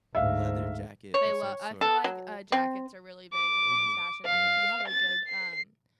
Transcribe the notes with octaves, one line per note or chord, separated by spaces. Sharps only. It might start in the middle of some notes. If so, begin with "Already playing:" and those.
D2 G#2 E5 F5
C#5
A4
F#3
C4
D6
F5
A6
C7